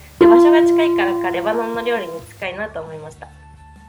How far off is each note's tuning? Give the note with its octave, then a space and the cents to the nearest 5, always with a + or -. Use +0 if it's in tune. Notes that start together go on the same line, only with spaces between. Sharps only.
F4 -30